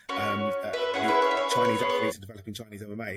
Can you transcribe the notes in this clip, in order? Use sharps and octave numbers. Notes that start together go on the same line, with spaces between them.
C#4 F#4 C#5
B4 E5
C#4 E4 G#4 C#5 F#5
B4 E5
C#5
E5
C#5
B4
C#5
B3 G#4
C#5